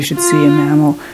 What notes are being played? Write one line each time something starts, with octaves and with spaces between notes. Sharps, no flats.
F4